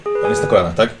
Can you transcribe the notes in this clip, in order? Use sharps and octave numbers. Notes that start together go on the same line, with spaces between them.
G#4
B4
G#5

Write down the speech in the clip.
on jest na kolanach, tak?